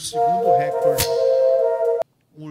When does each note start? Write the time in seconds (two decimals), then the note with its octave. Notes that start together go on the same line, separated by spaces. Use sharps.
0.14 A#4 F5
0.43 C5 F5
0.64 F5
0.72 A#4 E5
0.82 C5
0.93 A#4
1.16 C5
1.60 A#4
1.85 A#4